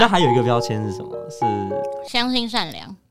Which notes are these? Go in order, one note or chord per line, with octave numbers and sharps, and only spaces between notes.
A5
F#4 G#5
A#4 D5
F#4
A#4 D5
F4 G#5
G#4 C#5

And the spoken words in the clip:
那还有一个标签是什么？是相信善良。